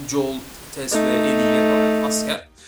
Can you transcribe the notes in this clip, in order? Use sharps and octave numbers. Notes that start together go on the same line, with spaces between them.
A3 D#4